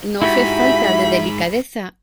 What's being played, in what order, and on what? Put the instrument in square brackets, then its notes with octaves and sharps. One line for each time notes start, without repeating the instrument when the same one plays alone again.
[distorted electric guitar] G#2 [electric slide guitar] E4 F#4 G4 [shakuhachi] E5 [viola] B5